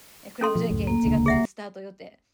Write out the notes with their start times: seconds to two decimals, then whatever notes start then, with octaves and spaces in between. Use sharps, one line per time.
0.41 C#4 A4 C6
0.55 B2 F3
0.71 C#2 F#2 A2
0.87 A#3
1.03 D#1 C#2 D3
1.26 G#4 E5 F#5